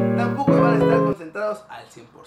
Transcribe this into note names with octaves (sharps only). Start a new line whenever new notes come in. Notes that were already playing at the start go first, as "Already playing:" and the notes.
Already playing: A#2 G3 C#5
C#3 E3 G#3 C#5
C5
B4
C5